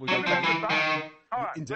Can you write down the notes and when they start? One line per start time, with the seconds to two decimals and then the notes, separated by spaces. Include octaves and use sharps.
0.08 F#3
0.26 F3
0.44 E3
0.70 D#3